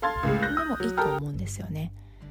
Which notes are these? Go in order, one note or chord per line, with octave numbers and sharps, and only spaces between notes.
A4 F5 C6 F6 G#6 A6
C#2 A2 G#3
F#6 G6 A#6
D#6
F#3
G4 A4 A#4 G5 A#5 F6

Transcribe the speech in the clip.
でもいいと思うんですよね。